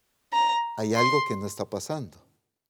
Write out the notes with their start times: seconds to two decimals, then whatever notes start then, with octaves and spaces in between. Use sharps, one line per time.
0.33 A#5
0.96 C6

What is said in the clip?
hay algo que no está pasando,